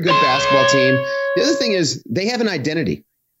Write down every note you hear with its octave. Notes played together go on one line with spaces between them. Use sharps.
C#5 C6